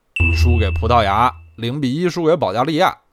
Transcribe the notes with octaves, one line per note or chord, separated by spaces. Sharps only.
E2 E7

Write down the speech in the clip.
输给葡萄牙，零比一输给保加利亚。